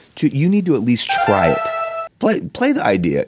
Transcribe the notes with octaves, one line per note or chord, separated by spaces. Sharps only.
G5
F5
A5
E5